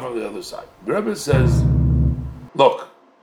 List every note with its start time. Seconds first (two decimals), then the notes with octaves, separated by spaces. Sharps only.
1.32 C#2 B2 D#3 E3